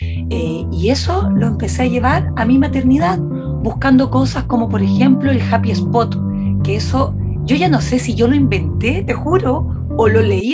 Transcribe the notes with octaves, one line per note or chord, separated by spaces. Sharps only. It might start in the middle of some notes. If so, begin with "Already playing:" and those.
E2
E2
A#3
E3
E2
E2
E2
E2
G3
D3
E2
E2
F3
F1
D3
E2
F3
F1
C4
D2
F3
D3
C4
D2
A#1
A#1
E3
A2
A#1
A#1
D4
G2
G3
D3
D4
G2
G2
G2
F3
D3
G2
G2
G1
G1
D3
F2
G1
G1
D2
D2
F3
D3
D2
D2
G1
G1
D3
F2
G1
G1
E1
E1
C3
E2
E1
E1
D4
G2
A#3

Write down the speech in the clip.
Eh, y eso lo empecé a llevar a mi maternidad, buscando cosas como, por ejemplo, el happy spot, que eso yo ya no sé si yo lo inventé, te juro, o lo leí